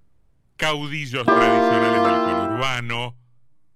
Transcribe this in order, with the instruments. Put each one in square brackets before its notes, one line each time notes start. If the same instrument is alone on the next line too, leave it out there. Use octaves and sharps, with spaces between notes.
[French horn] A#3 [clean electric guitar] E4 [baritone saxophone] F4 [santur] G4 D5
[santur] E6